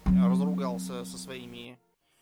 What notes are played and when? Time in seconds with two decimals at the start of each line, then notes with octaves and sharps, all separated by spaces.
0.06 F#3 C4